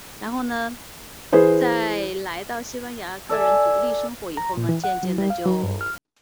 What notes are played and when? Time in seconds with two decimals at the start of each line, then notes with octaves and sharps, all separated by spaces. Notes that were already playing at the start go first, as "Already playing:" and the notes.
1.32 E3 G#4 B4 C5
3.29 A4 D5 E5 G#5
4.37 A#5
4.57 A#2
4.69 E3
4.84 F#5
5.03 F#3
5.18 G3
5.30 F5
5.46 F#3
5.63 G2
5.81 F6